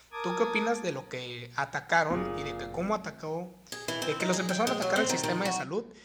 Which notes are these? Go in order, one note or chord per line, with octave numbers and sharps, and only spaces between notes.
A#4 A5 D6 D#6 G#6
F#1 A#2 A#3 C4 G#4
G#4
E3
C4
D#4
G#4
G5
G#3
F#3
C4
D#3
D#3
F#4